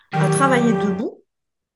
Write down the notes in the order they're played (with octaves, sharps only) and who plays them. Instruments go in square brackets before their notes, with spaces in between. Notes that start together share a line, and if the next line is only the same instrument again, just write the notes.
[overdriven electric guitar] F#2 D3 [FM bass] D#3 [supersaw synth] G4